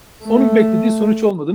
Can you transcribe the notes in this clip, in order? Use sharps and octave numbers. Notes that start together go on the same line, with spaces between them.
A3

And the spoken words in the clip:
Onun beklediği sonuç olmadı.